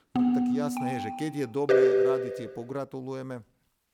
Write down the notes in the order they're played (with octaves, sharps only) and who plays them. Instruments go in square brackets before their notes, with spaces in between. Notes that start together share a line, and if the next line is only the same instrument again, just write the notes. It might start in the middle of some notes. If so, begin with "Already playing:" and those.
[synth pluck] B3
G5
G4 B4 C5 D#5